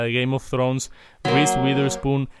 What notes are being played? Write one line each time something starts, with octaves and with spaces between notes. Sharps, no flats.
F#3 A#3